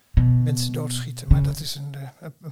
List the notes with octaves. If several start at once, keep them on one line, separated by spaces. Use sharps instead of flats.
B2
C#3